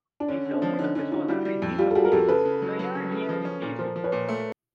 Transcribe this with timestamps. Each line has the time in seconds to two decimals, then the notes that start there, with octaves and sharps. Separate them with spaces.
0.20 D4
0.28 D3 C#4
0.45 D3
0.53 C4 D4
0.62 F3
0.78 D3 C#4 D#4
0.95 D3 C#4 D#4
1.12 D3 D#4 F4
1.28 G3 E4 F#4
1.45 G3
1.62 F2
1.78 G3 F4 G4
1.91 A4
1.95 G3 F#4 G#4
2.05 A#4
2.12 F2 G4 A4
2.28 C#3 A4 B4
2.45 C#3
2.62 F#3
2.79 F#3
2.95 C#3
3.12 C#3
3.29 F3
3.45 C#4
3.62 A#2
3.79 F3 A#4 C5
3.96 F3
4.04 B4 C#5
4.12 A#2
4.29 A3